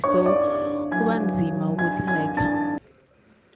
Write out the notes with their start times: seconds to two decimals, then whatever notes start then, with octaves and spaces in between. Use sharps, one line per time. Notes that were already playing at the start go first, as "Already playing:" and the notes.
0.04 D4 C#5 C#6
0.26 D5 D6
0.34 D4
0.62 D4
0.91 F#3 G#5 G#6
1.20 F#3
1.50 F#3
1.78 D4 G#5 G#6
2.07 D4 G#5 G#6
2.36 D4 A5 A6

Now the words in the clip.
so kuba nzima ukuthi like